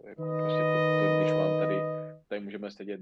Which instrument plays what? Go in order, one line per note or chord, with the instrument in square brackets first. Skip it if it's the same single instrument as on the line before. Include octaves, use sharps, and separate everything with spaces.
[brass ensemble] D#3 B4 D#5